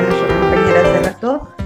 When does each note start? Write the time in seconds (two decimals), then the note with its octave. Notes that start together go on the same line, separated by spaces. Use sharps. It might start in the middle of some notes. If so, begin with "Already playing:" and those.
Already playing: E2 C3 F3 A#4 C5
0.10 G4
0.29 F2 E3 G4
0.42 G4
0.56 A4
0.71 C5
0.84 C3 E3 D5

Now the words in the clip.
nuestra compañera, hace rato